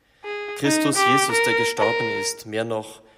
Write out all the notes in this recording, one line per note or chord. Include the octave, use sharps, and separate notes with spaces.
G#4
D#4
G4
A#4
A#4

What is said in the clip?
Christus Jesus, der gestorben ist, mehr noch,